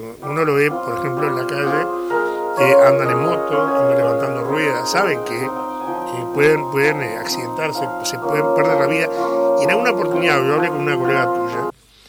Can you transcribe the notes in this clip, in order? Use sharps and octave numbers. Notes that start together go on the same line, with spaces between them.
G3 G4
C4 F4
G3 G4
C4 F4 G#4
G#3 A#4
C#4 F4 C#5
G#3 D#5
C#4 F4
G#5
G#3
C4 D#4
G#3 G5
G5
C4 D#4
G5
G#5
F3 G5
C4 D#4 G#5
F3 G5
C4 D#4
F3 F5
A#3 C#4 F4
F3 G5
A#3 C#4 F4
F3
C4 F4
F3
C4 F4
G#3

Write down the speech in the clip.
Uno lo ve, por ejemplo, en la calle, eh, andan en moto, andan levantando ruedas, saben que eh, pueden, pueden accidentarse, se pueden perder la vida. Y en alguna oportunidad yo hablé con una colega tuya